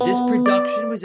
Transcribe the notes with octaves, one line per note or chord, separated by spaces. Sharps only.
B3
D5